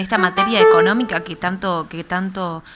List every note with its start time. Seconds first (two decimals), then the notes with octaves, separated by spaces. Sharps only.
0.16 F#4
0.37 G4
0.59 A4